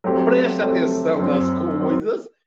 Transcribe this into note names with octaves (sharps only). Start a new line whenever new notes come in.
F#3 A3 C4 G4
F#3 A3 C4 G4
F#2 F#3 C4
F#3 C4